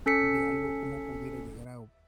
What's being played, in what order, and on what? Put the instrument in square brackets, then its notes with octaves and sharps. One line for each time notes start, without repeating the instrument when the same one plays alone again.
[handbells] C#4 A4 B6 C#7